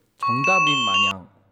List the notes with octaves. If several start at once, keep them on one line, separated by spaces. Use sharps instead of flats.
C#6
E7
G7
F7